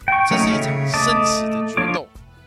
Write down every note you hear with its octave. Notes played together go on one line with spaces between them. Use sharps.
G5 C#6
F#3 A3 C#4 D#4
C#3 E5
A3 D#5 A5 D6
F3 D4 C#5 D6